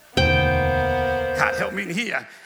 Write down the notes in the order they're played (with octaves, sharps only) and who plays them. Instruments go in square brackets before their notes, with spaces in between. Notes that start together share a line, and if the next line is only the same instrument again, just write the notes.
[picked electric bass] E1 D2 D#3 [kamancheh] A#3 B3 [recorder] C5 [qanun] G5